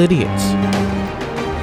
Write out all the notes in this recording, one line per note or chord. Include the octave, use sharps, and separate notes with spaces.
G2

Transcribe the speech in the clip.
idiots.